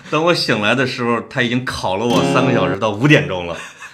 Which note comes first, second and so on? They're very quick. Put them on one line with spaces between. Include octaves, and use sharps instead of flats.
C4 F3 C#3